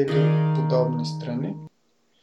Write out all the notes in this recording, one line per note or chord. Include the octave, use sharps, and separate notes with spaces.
D#3 G#4 D5 F5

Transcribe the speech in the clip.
или подобни страни.